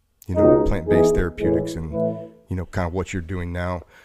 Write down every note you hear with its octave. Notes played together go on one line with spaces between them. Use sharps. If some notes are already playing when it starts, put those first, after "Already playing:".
C#2 B2 G#3 D#4
E3 B3 D#4 G#4
A2 E3 G#3
A2 E3 A3 E4 B4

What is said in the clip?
you know plant based therapeutics and you know kind of what you're doing now.